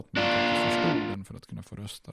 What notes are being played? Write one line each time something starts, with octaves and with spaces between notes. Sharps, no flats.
D4 F4